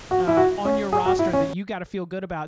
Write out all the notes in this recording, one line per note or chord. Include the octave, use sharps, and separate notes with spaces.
F#4
E4
F#4
C#4
G#4
F#4
E4
C#4